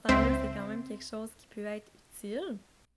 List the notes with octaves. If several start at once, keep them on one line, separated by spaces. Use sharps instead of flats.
C#2 C4 C5 E5